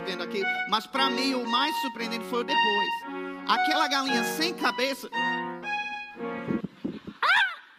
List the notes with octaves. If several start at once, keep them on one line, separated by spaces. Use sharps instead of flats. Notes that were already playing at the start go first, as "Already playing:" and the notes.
Already playing: F3 A#3 C#4
F#5
F#3 A#3 C#4 A#5
A#5
F#3 C#4
A#5
F#3 C#4
F#5
D#3 F#3 A#3 G#5
B5
F3 B3 A#5
G#5
F3 A#3 C#4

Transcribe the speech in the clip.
vendo aquilo, mas para mim o mais surpreendente foi o depois. Aquela galinha sem cabeça. Ah!